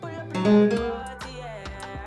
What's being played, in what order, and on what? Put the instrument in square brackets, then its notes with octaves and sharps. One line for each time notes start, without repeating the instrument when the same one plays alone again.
[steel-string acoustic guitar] F#3
G#3
A#3